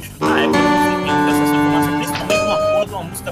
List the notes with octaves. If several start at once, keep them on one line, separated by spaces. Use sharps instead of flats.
D#2
F#3 D4
D3
E2
D#5